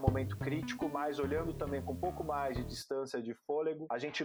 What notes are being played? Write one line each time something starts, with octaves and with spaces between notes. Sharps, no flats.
G2
C3
B3
D4
F2
D1
F2
D2
D#1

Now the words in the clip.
momento crítico, mas olhando também com um pouco mais de distância de fôlego, a gente